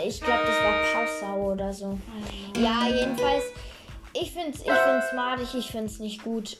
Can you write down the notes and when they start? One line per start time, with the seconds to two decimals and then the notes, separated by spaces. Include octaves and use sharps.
0.21 D#4 A#4
2.55 A#3
2.81 D#4
3.02 D#2
3.18 B4
4.68 C5 E5 F#5